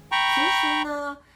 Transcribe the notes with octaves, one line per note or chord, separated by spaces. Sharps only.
G5 A#5 B5 C#6